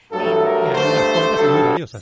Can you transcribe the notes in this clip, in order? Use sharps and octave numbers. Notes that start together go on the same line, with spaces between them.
G2 F#3 A3 A4
A#4
G2 D3 A3 C5
G2 D3 F#3 A4